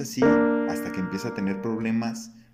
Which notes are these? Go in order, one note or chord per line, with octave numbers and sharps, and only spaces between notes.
A#3 D4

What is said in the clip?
así hasta que empieza a tener problemas